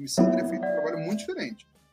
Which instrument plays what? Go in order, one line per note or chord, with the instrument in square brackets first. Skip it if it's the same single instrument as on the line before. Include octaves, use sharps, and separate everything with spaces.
[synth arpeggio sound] F#3 B3 E4 [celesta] C#5 E5
[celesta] D5 F#5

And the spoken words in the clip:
missão, eu teria feito um trabalho muito diferente,